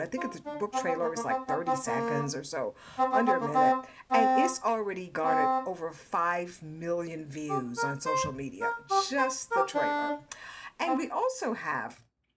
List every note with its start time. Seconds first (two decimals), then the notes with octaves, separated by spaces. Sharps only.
0.17 F4
0.45 D4
0.73 C4
0.87 C4
1.01 A#3
1.15 A#3
1.29 C4
1.48 C4
1.67 C4
1.86 A#3
2.98 C4
3.12 C4
3.26 C4
3.41 A#3
3.54 C4
4.11 C4
5.24 C4
7.49 G4
7.77 A#4
8.05 C5
8.61 A#4
8.90 G4
9.18 C5
9.51 A#4
9.55 G4
9.75 D4
10.87 C4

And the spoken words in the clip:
I think the book trailer is like 30 seconds or so, under a minute. And it's already garnered over 5 million views on social media. Just the trailer. And we also have